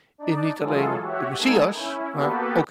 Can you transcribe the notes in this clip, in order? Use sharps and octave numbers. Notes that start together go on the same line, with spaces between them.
D4 D#4 D5
E3 F#3 G#3 F4 G#4 A4
F#4 G4 C#5 E5 F#5
G#3 A#3 B3 D#4 A4 G#5
C#4 E4
A#3 B3 F#4 G4 A4 B4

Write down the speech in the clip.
in niet alleen de Messias, maar ook